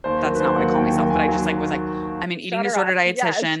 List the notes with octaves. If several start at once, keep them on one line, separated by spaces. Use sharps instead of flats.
D#2 C5
D#3 F#3 A#3
B4
D#2 C5
D#3 F#3 A#3 F#5
D#2 G5
D#3 F#3 A#3
D#2 G#5
D#3 F#3 A#3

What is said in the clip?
that's not what I call myself, but I just like was like, I'm an eating disorder dietitian.